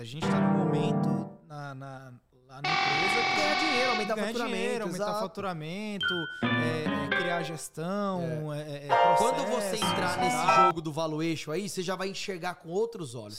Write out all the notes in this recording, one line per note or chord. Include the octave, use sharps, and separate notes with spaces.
A2 D3 E3 G3 A#3
F#4 G4
F6 F#6 G7
A#2 B3 D5
F#2 G#3
G4 C5 C#5
G#4 A#4 C5 D5 F5 A#5
G#1 F3 G7
B3 F#5
E5 G5 A#5 E6 D#7